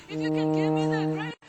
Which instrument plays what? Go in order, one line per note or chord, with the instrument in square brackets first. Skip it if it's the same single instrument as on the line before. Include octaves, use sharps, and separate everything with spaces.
[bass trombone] D#3